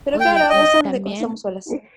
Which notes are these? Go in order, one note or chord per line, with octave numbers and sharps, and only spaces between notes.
G5
G5
D#5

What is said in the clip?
Pero claro, abusan de que somos solas.